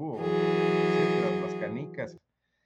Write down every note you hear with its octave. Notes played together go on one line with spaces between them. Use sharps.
E3 F#3 G#4